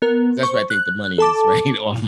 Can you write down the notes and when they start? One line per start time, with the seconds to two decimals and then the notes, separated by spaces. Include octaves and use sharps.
0.02 B3 A#4
0.43 C5 C#6
0.70 F#6
1.18 A4 A5 D6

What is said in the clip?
that's where I think the money is, right? Off Mm-hmm.